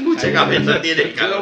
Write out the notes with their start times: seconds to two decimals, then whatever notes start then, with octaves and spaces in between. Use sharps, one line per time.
0.23 C#3 G#3 D4 F#4
0.57 C#3 G#3 D4 F#4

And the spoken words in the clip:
Mucha cabeza tiene, Tengo claro.